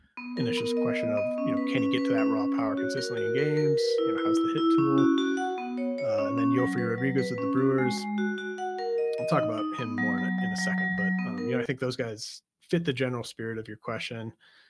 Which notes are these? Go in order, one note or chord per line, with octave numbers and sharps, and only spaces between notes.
B3
A#4
B3
D#5
D#5
B3
C#4
B4
C#4
B4
C#4
C#4
C#5
F#4
A#4
F#4
A#4
A#4
B4
E4
E4
E4
E4
C#4
F#4
F#4
F#5
B3
C#5
C#5
C#4
C#4
F#3
B4
F#3
B4
C#4
F#4
G#3
G#3
F#4
F#4
F#5
A#4
D#5
D#5
D#4
D#4
B3
F#3
F#3
F#3
F#3
F#3
F#3
B3
A#4